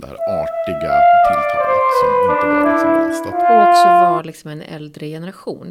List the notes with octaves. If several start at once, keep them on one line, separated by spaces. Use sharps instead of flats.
E5
E5
F5
D5
C5
B4
D4
E4
F4